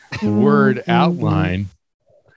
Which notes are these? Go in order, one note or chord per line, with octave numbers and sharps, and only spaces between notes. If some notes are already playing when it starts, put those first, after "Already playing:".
G#3
F3
D#3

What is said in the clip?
word outline,